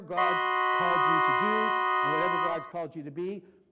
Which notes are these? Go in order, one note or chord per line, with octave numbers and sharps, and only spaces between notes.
F#4 D#5 B5 C6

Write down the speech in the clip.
God's called you to do and whatever God's called you to be,